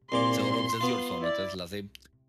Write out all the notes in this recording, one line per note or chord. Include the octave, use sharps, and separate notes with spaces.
C2 A#2 C6 D6
B3 F4
E4 D5